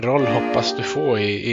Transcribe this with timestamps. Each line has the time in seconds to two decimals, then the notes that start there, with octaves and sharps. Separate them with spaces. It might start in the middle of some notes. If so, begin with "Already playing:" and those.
0.18 A#3 D4 F4 G#4 D5
0.68 G4